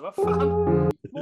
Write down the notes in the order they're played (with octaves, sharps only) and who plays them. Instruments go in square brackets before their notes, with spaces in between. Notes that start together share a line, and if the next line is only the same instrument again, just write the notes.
[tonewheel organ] G4
[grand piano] F2 [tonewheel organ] G#4
[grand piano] D3 F3